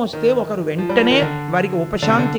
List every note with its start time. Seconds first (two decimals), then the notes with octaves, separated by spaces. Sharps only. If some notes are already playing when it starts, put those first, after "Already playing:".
0.13 D#3
0.78 F3
0.89 G3
1.00 F3
1.11 D#3
1.22 D3
2.02 D3
2.08 C3
2.19 D3